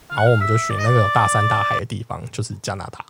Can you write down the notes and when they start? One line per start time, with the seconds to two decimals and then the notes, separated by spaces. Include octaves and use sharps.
0.11 F5
0.18 F#5
0.26 F5
0.41 E5
0.70 D5
0.78 D#5
0.86 D5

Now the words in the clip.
然后我们就选那个有大山大海的地方，就是加拿大。